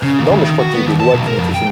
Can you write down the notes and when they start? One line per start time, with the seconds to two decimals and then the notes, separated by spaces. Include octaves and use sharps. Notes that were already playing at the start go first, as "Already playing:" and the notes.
0.03 C#3
0.19 D#2
0.31 D2
0.43 D#3
0.59 F#4
0.74 B3
0.86 D#2
1.00 A5
1.14 B1
1.27 A#4
1.39 F2
1.54 G5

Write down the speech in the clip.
non, mais je crois qu'il y a eu des lois qui ont été faites de